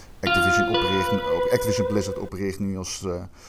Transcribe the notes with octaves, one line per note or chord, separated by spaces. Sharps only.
F4
B4